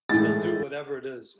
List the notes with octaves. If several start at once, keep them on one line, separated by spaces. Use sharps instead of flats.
A2 E3 G#3 A6